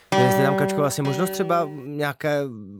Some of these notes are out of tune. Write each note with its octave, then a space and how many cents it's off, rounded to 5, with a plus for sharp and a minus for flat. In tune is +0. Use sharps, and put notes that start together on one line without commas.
G3 -25
G3 -40